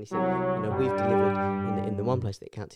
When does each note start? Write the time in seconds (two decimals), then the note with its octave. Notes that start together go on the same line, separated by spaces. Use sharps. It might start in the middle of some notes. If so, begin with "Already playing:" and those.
0.12 C2 F#3
0.70 G2 G3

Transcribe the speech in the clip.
He said, you know, we've delivered in the, in the one place that counts.